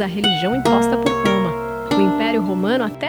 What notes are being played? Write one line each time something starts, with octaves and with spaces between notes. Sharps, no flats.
F#5
A#3
C#5
A#4
D4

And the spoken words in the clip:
a religião imposta por Roma. O Império Romano até